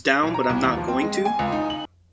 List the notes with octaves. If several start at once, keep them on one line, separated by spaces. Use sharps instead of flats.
B1
A#5
C2
D#2
F3
C4
G#3
G#5
C#2
D#4
F#7